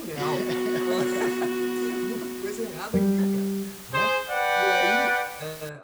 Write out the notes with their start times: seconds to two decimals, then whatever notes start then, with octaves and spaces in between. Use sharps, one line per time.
0.19 B3 F#4
2.94 G3
3.92 G#4 C5
4.30 B4 D5 F#5 G5